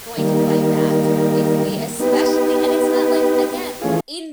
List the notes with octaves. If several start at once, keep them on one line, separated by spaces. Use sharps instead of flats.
D#3 G3 A#3
B3 D#4 G4 B4
E3 A3 C#4 F4 G#4